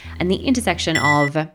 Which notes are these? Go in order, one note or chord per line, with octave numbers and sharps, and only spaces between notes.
E2
G2 B6